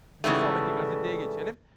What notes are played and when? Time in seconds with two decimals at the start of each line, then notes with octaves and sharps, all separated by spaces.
0.24 G#2 C#3 E3 G3 A3